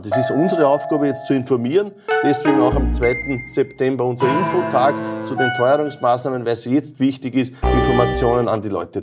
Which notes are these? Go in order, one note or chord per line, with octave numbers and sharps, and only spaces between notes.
D5 E5 F5 G#5 A6
A4 F#5
D#4 G#4
A#1
C7
A2 C3 D#3 E3 B5
F#5
B1 G4 D5